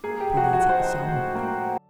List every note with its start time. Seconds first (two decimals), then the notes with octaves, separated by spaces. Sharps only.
0.04 A#3 G#4
0.20 G4
0.37 F3 F#4
0.53 F#4
0.69 D#4 C5
1.02 A2
1.35 A#3